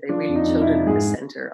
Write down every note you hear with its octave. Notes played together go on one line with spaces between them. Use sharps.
F3 D4
F2
D#4
F2
E4
C3
G#2 G#4